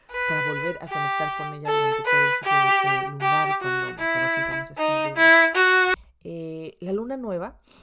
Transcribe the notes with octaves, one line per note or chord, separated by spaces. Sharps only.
B4
G4
A4
B4
G4
G4
F#4
E4
D#4
E4
F#4